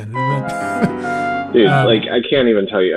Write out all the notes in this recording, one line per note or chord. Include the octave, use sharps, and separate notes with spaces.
C4 B5
G#3
E3 F5
G2
B3
F#3
D3 F5
G2
C#4
G#3
D#3 F#5
G2
A#2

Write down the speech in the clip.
And then Dude, Um, like I can't even tell you.